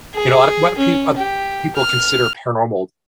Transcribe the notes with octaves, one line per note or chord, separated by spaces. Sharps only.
G#4
C#4
G4
F6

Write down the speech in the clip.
You know, a lot of what people people consider paranormal.